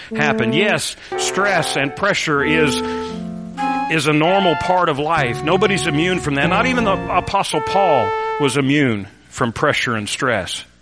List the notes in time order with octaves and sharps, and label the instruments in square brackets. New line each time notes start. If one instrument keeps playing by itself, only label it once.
[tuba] A3
[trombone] C3 [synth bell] F#4 [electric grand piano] A4 G5 [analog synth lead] F#5
[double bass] E2 B3 [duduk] A4
[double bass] F3 A3
[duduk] C4 [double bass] C#4 [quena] G#5
[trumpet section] F5 A5
[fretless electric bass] D2 C#3 [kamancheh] F#4
[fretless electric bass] A1 [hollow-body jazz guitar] F3 [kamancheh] G#4 C6
[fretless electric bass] D1 B1 C#4 [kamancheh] A#3 A5
[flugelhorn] A4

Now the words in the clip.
happen. Yes, stress and pressure is is a normal part of life. Nobody's immune from that. Not even the apostle Paul was immune from pressure and stress